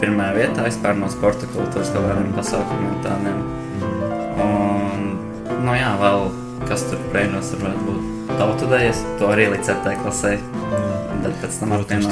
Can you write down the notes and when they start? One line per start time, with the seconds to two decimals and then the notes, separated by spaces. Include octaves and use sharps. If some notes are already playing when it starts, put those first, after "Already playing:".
Already playing: A2 E3 C4
0.18 D4
0.46 A2 F3 E4
1.02 B2
1.58 C3 F3 F4
1.77 D4
1.96 C4
2.14 B2 A3
2.33 F4
2.45 A4
2.51 G4
2.70 C3 E3 A4
3.26 C3 E3
3.82 A2 E3 C5
4.00 D5
4.11 F5
4.19 E5
4.38 A2 E3 D5
4.94 A2 E3
5.45 E4
5.50 B2 F4
6.06 B2
6.61 C3 E3
6.70 B3
6.80 C4
6.99 B3
7.17 C3 E3 B3
7.73 A2 E3
8.29 C3 E3 C4
8.48 E4
8.67 G4
8.85 A2 E3 A4
9.04 B4
9.22 B4
9.41 B2 F4
9.59 A4
9.69 G4
9.97 B2
10.53 A2 F3
10.62 C5
10.72 D5
10.90 E5
11.09 C3 F3 F4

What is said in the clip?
pirmajā vietā vispār no sporta kultūras kaut kādiem Mm. pasākumiem tādiem. Mm -hmm. Un, nu jā, vēl kas tur spēļos varētu būt. Tautudaļas, to arī līdz septē klasē, nu, bet pēc tam apvienot